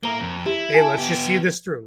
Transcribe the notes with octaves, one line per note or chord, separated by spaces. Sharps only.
A#3 A#5 G7
F2
E4 G4
G#5 A5
B3 G4